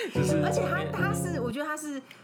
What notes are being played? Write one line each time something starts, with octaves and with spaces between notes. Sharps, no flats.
F#2 D3 B4
D5
F5
C#5
F2 C#3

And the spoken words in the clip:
就是。而且他他是，我觉得他是。